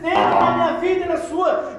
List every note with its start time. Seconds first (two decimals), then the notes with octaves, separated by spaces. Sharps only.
0.15 G#2
0.24 B2
0.32 G2
0.41 B2